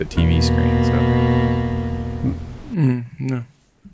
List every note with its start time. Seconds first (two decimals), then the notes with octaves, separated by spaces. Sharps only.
0.17 E2 B2 A#3